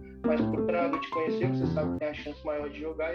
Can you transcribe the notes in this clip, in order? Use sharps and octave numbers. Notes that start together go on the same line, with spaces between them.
A#3
A2
A3
C#4
C#6
C6
A3
C3
E2
F2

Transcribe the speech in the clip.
Mas para o treinador te conhecer, você sabe que tem a chance maior de jogar.